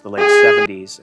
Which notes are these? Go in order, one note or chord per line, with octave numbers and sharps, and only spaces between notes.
G#4